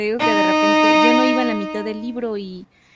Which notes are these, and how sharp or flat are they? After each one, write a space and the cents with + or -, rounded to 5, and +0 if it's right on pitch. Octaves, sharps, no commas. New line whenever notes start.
D#4 -15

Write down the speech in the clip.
digo que de repente yo no iba a la mitad del libro y,